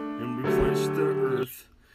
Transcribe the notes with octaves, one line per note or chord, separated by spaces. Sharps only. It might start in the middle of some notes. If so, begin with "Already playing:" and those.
Already playing: A3 D4
D3 F#3 A3 G4